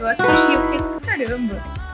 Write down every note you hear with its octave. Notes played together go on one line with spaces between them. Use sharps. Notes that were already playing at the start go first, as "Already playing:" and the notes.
D#4 E4 F#4 B4